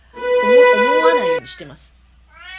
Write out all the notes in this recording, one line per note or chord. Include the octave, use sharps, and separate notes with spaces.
B4